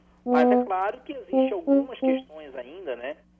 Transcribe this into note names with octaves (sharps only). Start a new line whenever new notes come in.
B3
C4
C#4
C4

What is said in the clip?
mas é claro que existe algumas questões ainda, né,